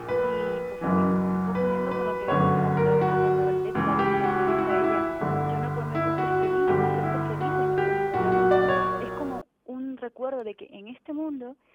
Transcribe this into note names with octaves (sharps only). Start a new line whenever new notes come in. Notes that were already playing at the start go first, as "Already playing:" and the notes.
Already playing: A#1 A#2
B4
F#1 F#2 E3
B4
B4
G1 F#2 D3 C#5
A#4
F#4
C#2 C#3 E3
G4
F#4
E4
F#4
E4
E4
G1 G2 D3
E4
F#4
F#4
G1 G2 D3 G4
E4
F#4
G4
B1 A#2 F#4
F#4
D5
C#5